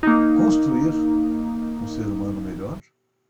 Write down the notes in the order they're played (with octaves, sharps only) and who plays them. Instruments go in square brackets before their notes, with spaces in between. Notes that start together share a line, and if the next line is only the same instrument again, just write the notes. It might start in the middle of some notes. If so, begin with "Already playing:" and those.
[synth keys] A#3 D#4